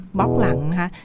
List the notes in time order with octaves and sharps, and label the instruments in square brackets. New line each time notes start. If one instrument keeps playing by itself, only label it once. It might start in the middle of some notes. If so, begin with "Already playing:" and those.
[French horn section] E2 B2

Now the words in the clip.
บล็อกหลังนะคะ